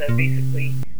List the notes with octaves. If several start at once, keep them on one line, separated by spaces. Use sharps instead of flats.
A#2
C3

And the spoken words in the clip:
have basically